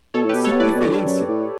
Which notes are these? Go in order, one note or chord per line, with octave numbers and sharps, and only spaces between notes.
B2 A4 C#5
A2
B2 G4 B4
A4 C#5
A2 B4 D5
B2
F#2
G2
F#2
A2